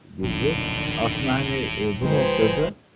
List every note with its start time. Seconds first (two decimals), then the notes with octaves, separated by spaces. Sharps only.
0.22 D#1 B1 F2 A2 D3 D#3
2.02 G1 D#3 F3 G#3 B4 C5 G#5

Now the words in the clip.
gibi. Aslında hani e, bu noktada